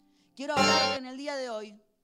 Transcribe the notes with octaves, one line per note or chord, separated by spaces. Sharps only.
G2 C4 A4 C#5 F6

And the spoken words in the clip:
Quiero hablarte en el día de hoy